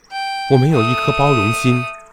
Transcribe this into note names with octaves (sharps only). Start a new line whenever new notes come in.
G5
A3 D#6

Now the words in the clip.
我没有一颗包容心，